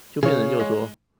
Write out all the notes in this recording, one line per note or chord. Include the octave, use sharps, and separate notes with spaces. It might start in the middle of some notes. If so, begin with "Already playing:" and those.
C#3 G#4 C#5
G#3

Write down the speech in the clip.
就变成就是说，